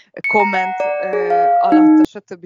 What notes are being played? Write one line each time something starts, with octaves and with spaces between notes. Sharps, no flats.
C#7
A#5
F#5
D5
G#4
F5
D#4